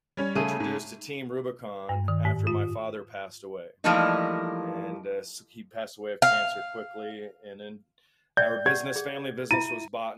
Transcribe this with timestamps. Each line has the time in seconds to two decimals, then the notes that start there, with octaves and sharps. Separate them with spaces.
0.17 G3 C#4 C#5
0.35 C#3 A3 G#4 D#7
0.60 G#2
1.89 G2
2.08 D#3
2.25 G#2
2.47 F4
3.84 E3 F3 G3 A3 A#3 D#4
6.22 F5
8.37 D5 E5 G5 G6
8.66 G4 F#5 G#6
8.96 G#4
9.51 E4 F4 E5 D#7